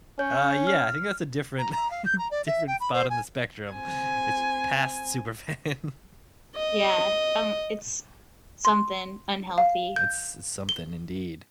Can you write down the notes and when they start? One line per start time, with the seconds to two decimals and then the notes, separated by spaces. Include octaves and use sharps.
0.19 C#4 C#5 G6
0.67 F6
1.58 A#5
1.72 A#5
1.90 F5
2.05 G6
2.18 A#5
2.31 D5
2.46 E5
2.67 G5
2.80 B5
2.93 C5
3.09 G#5
3.72 C4 G#5
6.56 D#5
8.65 C6
9.58 F5
9.96 G6
10.69 G7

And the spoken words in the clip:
Uh, yeah, I think that's a different, different spot on the spectrum. It's past super fan. Yeah. Um it's something unhealthy. It's, it's something indeed.